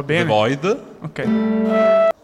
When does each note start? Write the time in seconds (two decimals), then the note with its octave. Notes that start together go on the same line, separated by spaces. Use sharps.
1.23 G3 A3 A4
1.67 E5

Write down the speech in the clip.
The bene? Void, Ok.